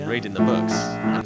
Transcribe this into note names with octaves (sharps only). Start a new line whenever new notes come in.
A1
A2 F3 A3
A#1
A2 A3